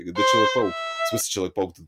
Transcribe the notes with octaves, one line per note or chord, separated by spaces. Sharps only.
C5
E5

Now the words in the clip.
Я говорю, да Человек-паук. В смысле Человек-паук?